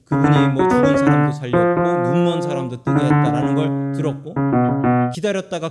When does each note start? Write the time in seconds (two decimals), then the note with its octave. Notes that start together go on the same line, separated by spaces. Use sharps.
0.12 C#3
0.24 D3
0.35 C#3
0.59 F#3
0.71 B3
0.83 C#4
0.94 C#4
1.07 D3
1.53 F3
1.77 F3
2.87 C#3
2.95 D3
3.10 D3
3.26 D3
3.42 C#3
4.36 C#3
4.52 B2
4.68 C#3
4.84 B2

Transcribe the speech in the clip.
그분이 뭐 죽은 사람도 살렸고 눈먼 사람도 뜨게 했다라는 걸 들었고 기다렸다가